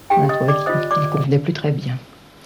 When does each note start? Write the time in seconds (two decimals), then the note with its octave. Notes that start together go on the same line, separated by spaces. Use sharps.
0.10 G4 G5
0.29 D#5 D#6
0.48 D5 D6
0.66 F4 C5 D#5 D#6
0.91 D5 D6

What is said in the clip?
on a trouvé qu'il ne convenait plus très bien.